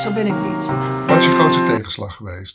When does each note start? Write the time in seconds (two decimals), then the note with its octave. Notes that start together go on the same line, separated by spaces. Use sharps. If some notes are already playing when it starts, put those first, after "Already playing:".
Already playing: C3 F5
0.30 D#3 F#3 A#3
0.69 C3
1.09 F3 C4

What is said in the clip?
Zo ben ik niet. Wat is je grootste tegenslag geweest?